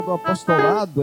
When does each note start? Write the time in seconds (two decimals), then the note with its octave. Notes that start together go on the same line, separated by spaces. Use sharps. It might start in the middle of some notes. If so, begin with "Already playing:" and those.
Already playing: A4
0.25 E4
0.48 D#4
0.59 D#4 G#4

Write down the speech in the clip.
do apostolado